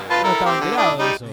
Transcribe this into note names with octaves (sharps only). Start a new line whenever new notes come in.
F4 B4 A5
E4 A4 A#4
C4 G4
D3
D4 E4 D#5
G3 D#4